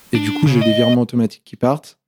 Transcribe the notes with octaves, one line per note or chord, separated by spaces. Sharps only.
D4
C#3
D#5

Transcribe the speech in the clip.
Et du coup, j'ai des virements automatiques qui partent.